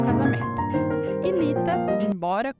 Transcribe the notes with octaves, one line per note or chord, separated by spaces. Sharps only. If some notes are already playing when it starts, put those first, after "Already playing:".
Already playing: C3 A#3
G#2
A#2 G#6
A#2 C6
G2 A#5
D#3 C5
C4 A#4
G3 C5
C4 C#5
C5
A#2 A#4
C5
F3 G5
A#3 F5
G3 D#5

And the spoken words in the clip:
casamento. E Lita, embora